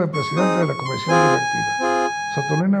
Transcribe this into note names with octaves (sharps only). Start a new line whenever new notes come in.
C#6
C4 D#4 G#4 D#6
C#6
C6
C4 F4 G#4 G#5
C4 F4 G#4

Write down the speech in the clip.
de presidente de la comisión directiva, Saturnino